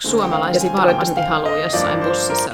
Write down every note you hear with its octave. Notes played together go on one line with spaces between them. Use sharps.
D2 D3 G#3 C4
G5
F5
G#5
G5
F5
D#5
G2 F3 A#3 D5
C5
A#4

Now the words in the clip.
Ja suomalaiset sitten varmasti voitte- haluaa jossain bussissa